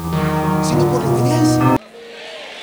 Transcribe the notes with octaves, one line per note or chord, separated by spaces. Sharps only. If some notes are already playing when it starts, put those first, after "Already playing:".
Already playing: E2
D#3 F#3
F#3
A#2 D3
C#3
A#2
B2
D#4
C3